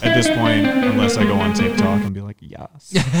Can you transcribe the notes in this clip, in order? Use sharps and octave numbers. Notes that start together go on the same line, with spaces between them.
E4
D#4
D4
C4
B3
A#3
G#3
G#3
A#3
G#3